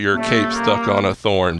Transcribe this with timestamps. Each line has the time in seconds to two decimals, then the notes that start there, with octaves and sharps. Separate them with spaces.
0.14 A#2 G3 A3 C#4
0.51 A#3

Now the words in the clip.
your cape stuck on a thorn,